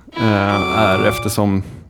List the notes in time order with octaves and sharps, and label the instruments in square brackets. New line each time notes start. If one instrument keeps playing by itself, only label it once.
[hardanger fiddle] E4
[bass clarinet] F2 [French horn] F#3 [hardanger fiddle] D6
[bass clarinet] A#2